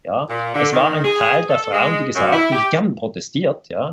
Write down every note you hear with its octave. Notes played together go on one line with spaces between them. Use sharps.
A#2
D3
D#3
G#4
A4
G#3
F#2
E4
G4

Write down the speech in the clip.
Ja? Es war ein Teil der Frauen, die gesagt, die haben protestiert, ja?